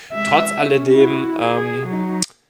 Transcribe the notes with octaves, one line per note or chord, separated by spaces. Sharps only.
G#3 E5
C#4
E4 F#4
G#4
F#3 D#4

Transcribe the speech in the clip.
Trotz alledem ähm,